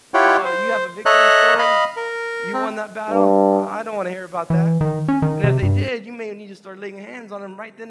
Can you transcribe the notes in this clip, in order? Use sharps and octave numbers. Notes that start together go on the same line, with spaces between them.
E4 F4 G4 C#5 F#5 G5
C5
A4 C#5 D#5 E5 A#5 F#6
D#5 F5 B5
A#4
C4
G2
E3
D#3
C#4
D#3
C3
G2